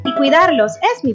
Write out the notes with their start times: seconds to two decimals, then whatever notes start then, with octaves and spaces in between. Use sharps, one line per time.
0.05 E4
0.16 E5
0.27 E5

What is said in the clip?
y cuidarlos es mi